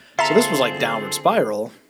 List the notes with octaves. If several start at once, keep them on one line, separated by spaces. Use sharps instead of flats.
D3 C4 F4 G#4 A4 E5 A#5